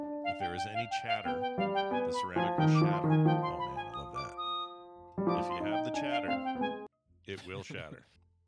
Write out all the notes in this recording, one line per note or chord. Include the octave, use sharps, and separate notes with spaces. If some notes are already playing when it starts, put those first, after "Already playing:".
Already playing: D4
F5
G5
G5
F5
G5
F5
B3 G5
G5
G3 F5
G5
B3 G#5
B5
F3 G#5
D#3 G5
D6
F3
C6
D#3
G#5
F3 G5
C6
B5
G#5
D#6
D6
D#6
G3
F3 D6
C6
D#4
G5
D4 G#5
F5
C4 F5
G5
B3
G#3 G#5